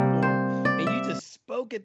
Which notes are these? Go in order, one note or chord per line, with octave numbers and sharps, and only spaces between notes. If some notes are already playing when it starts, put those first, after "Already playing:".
Already playing: C3 G3 A#3 A#4
C5
D5
E5